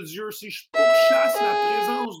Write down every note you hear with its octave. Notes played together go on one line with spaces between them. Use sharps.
E5
G#4